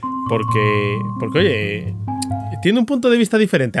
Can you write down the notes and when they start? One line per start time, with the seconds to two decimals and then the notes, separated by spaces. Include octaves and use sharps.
0.03 C4 C6
0.26 A#2 C#6
0.48 A#2 C6
0.72 A#2
0.94 G3
1.16 C4
1.39 G#2
1.62 F3
1.85 G#2
2.07 C4 G#5
2.30 G#2 F5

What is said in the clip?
Porque, porque, oye, tiene un punto de vista diferente.